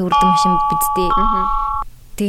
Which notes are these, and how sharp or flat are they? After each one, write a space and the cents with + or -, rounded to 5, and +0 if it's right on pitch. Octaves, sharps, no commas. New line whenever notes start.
G#5 +45 D6 -45
C#6 +0 E6 +30